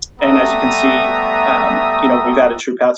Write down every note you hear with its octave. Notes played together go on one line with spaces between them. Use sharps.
G3 A3 B3 E5 A#5 D#6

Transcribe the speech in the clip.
and as you can see, um, you know we've added TruePath.